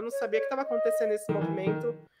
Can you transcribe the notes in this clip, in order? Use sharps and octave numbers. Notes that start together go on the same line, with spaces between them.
C#5
D5
C#5
D#5
D#3
E3
D#3